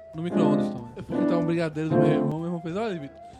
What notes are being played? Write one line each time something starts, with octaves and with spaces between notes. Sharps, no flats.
C3 F3 G#3 D4 F4
E3 B3 D4
D3 F3 A3 C4 F4